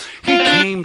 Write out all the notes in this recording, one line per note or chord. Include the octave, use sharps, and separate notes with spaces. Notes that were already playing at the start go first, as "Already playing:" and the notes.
F4
C4
D4